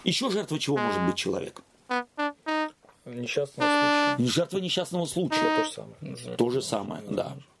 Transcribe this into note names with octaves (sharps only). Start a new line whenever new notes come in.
G#3
B3
D4
D#4
D4
D#4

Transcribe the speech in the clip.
Еще жертва чего может быть человек? Несчастного случая. Жертва несчастного случая. Это то же самое. Жертва. То же самое, да.